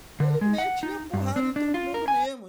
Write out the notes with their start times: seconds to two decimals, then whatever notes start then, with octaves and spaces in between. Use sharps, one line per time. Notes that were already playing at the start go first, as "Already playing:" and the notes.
0.20 D3
0.41 G#3
0.58 F#5
0.83 D#4
1.13 G2
1.36 C4
1.56 D4
1.74 F4
1.94 A#4
2.08 G#5